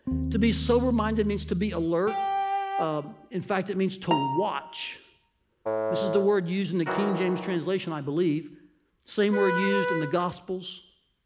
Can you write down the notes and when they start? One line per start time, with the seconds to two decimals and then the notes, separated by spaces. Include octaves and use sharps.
0.07 D#2 C4
2.07 G4
4.11 A#5
5.66 A2
6.86 D#3 E3 F#3 F#4 A#4
9.33 B4